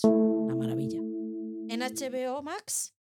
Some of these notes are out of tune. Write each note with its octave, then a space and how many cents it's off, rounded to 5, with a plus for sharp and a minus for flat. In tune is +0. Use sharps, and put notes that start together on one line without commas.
A3 +0 E4 +0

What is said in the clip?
una maravilla. En HBO Max